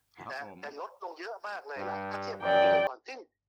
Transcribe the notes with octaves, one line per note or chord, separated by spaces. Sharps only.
G2
F#2 D5 G5